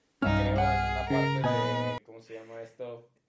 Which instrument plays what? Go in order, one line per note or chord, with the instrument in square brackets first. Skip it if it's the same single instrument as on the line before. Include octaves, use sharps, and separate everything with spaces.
[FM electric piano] B1 F6 [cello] G2 D#4 [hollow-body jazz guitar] C#4 E5 F5
[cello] G#4 [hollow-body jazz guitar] F#5
[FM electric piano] C#3 [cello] A#4
[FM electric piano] A#2 B3 D#5 [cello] B4 [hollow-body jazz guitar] G#5